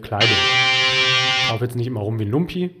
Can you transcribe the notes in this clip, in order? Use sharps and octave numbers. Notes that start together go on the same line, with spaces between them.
C4 G4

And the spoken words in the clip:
Kleidung. Ich laufe jetzt nicht immer rum wie ein Lumpi.